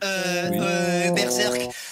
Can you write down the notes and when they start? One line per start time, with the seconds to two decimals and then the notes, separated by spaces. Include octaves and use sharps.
0.17 F3
1.16 B2